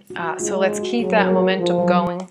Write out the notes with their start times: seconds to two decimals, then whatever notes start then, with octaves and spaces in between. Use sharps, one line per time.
0.10 F#4
0.40 G#3 F4
0.70 F#4
1.00 F#3 G#4
1.18 A#4
1.29 G#4
1.59 F3 F4
1.78 F#3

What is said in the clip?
Uh, so let's keep that momentum going.